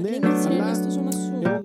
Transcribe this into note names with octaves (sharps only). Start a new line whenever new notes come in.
F#3 A3 B3 D4
A#2 G3